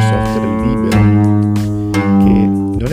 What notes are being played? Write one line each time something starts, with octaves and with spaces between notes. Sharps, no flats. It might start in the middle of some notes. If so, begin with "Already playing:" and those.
Already playing: A2
G#2
G2